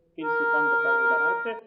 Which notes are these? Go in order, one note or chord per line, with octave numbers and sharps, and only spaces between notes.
A#4